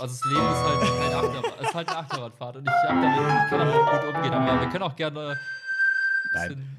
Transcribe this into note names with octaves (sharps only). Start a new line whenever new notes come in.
E6
E2 B2 C#6
F5
F2
A5
D3
G#5
D3
A#4
D5
E3
C3
E2
G6